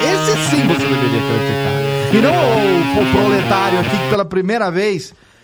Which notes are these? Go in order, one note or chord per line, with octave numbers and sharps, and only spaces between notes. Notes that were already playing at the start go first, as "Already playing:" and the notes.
Already playing: D#3
D#3
C#3
C#3
C#3
C#3
C3
C#3
C3
C#3
C3
C3
A#2
A#2
C3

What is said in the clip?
Esse sim você deveria criticar. e não o, o proletário aqui que pela primeira vez